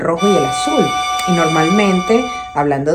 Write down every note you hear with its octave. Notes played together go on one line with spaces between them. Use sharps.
F#5 D6